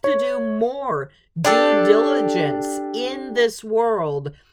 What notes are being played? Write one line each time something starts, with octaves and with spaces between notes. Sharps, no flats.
C#5
D4 G4 A4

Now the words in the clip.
to do more due diligence in this world